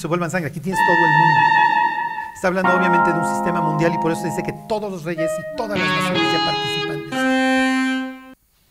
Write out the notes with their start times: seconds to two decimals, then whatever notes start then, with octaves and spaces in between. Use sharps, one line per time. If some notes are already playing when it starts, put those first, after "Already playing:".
0.74 A5 A#5
2.64 G#3 C4 F4 A#5
5.18 D#5
5.51 D4
5.76 F#3
6.15 E4 G#4
7.13 C4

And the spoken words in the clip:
se vuelvan sangre. Aquí tienes todo el mundo. Está hablando obviamente de un sistema mundial y por eso dice que todos los reyes y todas las naciones ya participan de esto.